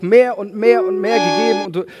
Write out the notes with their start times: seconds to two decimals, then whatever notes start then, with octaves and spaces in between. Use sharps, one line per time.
0.65 F#4
1.08 D4 G#5